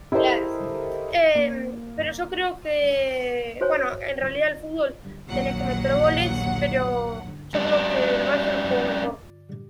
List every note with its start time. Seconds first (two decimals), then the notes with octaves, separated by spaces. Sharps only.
0.12 E4 G4 A4 A#4 C5 D#5
1.35 A#3
3.61 F#4 C5 C#5 G#5
5.28 A#1 D#2 F#3 F#5
7.54 F#2 D4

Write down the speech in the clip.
Claro. Eh, pero yo creo que, bueno, en realidad el fútbol tenés que meter goles, pero yo creo que el Bayern jugó mejor.